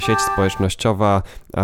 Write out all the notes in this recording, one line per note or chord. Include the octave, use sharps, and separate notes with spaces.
G4 G5 A5